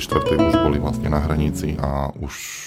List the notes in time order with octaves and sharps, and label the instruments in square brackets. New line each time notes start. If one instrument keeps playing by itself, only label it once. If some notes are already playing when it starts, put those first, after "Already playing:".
[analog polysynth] B1 B2 A3 [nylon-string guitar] C#5
[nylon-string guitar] B4
E4
E4
[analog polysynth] B1 B2 A3
E2 C#3 F#3